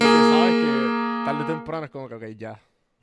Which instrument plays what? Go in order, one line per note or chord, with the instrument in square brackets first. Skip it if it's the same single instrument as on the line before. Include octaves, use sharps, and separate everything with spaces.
[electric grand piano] A#3 G#4